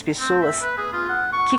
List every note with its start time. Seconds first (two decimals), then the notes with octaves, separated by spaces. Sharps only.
0.20 C4
0.42 E5
0.62 B4
0.78 G#4
0.93 F4
1.09 F#5
1.33 C#6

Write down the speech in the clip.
pessoas que